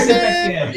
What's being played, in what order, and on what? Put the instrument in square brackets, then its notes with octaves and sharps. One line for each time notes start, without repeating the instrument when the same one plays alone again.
[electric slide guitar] F4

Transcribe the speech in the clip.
CPFL.